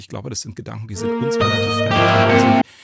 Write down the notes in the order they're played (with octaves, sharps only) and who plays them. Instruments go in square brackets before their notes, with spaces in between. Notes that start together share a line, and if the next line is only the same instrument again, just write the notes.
[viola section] A#3 A#4
[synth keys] G#2 [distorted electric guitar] D#5
[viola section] F3 A#3 [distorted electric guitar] E4 G4
[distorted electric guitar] C3 [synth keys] C#7